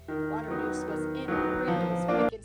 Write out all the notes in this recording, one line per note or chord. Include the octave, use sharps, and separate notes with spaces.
D#3
F#3 B3 D#4
D#3
F#3 B3 D#4
F3
A#3 D4 F4